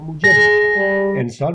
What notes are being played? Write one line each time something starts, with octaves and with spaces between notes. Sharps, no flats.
G#4 A#6
G3